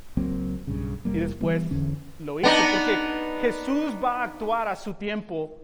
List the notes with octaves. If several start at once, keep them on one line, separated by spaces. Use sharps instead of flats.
C#2 F#3 A#3 C4
B1 G2 C#3
F1 G3 A#3
E3 F#3 G3 B3
E2 D3 C#4
B3 D4 D#4